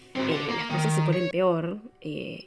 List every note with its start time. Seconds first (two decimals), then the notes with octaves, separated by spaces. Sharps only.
0.16 C4 F#4
0.32 A4 F#5
0.49 A#3
0.70 D#3
1.13 C#5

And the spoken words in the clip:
eh, las cosas se ponen peor